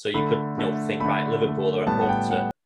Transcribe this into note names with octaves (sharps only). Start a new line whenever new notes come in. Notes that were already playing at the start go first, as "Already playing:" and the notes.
D3 A3 B5
D3 A3
D3 A3 B5
D3 A3
A2 G3 B3 A5
F#5
G5
A2 G3 B3 F#5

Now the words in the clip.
So you could you know think right, Liverpool are at home to